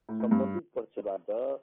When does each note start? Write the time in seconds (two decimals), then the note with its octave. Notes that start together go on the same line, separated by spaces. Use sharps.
0.09 A2
0.20 A2
0.31 G2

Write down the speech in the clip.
सम्बन्धित पक्षबाट